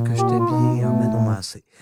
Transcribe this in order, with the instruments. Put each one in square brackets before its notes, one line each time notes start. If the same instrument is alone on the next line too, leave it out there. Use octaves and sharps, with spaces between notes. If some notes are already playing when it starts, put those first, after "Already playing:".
Already playing: [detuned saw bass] A#2
[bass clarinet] G4
F#4
F4
[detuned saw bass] B2 [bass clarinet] D#4
[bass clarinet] A3
[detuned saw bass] A#2
A2